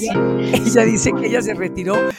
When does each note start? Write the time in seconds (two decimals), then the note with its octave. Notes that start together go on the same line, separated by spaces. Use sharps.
0.15 C3 F3 G#3 A#4
1.04 C#3 G3 C4 E4
1.93 G3 C4 E4 C5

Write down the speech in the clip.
Ella, dice que ella se retiró